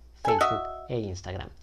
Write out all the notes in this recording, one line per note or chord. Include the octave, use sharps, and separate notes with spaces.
A4 G#5
F#4 D#5 E5